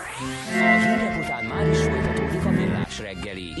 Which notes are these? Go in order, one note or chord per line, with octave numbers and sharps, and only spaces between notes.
C3 C4
F3 A3 F#4 C5 E5 F5
F5
D#2 G3 A3 E4 F#4 A4
E2 G#2 B2 F3 F#3 G#3